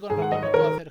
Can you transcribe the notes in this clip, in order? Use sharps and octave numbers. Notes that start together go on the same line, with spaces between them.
G#2 D#3 G#4
F#5
D#5
C#5
D#3 A#4